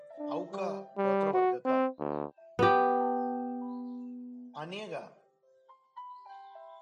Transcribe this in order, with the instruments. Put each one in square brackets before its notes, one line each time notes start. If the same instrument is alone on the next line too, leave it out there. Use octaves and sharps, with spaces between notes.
[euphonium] D4
G3
G3
F#4
C4
D2
[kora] B3 G4